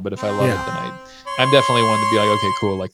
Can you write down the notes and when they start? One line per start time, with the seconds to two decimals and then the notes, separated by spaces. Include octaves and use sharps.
0.17 C4
1.27 C#5 C6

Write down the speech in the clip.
But if I love Yeah. it, then I I'm definitely one to be like, okay, cool, like